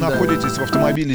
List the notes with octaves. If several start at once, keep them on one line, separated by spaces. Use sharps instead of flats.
A2 E3 G3 G6
E6
E6
G6
C3 A3 E4 E6